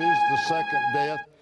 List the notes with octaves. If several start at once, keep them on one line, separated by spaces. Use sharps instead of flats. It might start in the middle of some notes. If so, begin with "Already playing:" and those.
Already playing: G#5
G#5